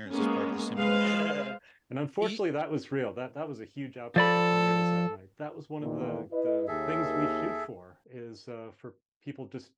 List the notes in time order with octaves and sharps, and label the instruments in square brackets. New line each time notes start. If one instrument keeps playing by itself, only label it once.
[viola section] G#3 A#3 B3 C#4
G#3 B4 C5 F5
[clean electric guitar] F3 D5 B5 [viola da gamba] A4
[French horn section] E2 A#2 D#3
E4 B4 D#5
[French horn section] D#2 [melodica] G#4 A4 E5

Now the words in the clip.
or is this part of the simulation? And unfortunately, that was real. That that was a huge outbreak of tornadoes that night. That was one of the the things we shoot for is uh, for people just